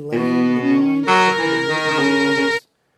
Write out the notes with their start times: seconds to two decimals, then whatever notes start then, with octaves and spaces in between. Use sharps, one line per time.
0.12 A#2
0.16 B2 B3
0.62 C#4
1.07 F#3 A#4
1.38 E3
1.69 D#3
1.91 D#3
1.99 C#3
2.37 C#3